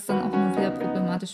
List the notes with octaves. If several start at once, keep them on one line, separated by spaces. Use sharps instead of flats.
D#2 D#3 F#3 F#4 B4
C#4 F#4
D#2 C#3 F#3 B3 D#4
B3 D#4